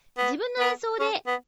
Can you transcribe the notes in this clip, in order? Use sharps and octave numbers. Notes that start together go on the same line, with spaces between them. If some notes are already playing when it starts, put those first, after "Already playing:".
B3
B3
C#4
B3